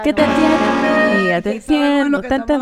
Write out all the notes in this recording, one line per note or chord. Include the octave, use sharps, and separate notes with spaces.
F#2 A#2 F3 C#4 D4
D#5